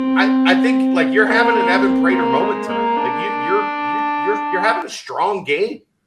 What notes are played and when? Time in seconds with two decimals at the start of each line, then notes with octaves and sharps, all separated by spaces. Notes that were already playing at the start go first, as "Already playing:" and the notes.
Already playing: C4
1.26 A#3
1.68 C4
2.11 A#3
2.40 G#3
2.68 A#3
2.96 D4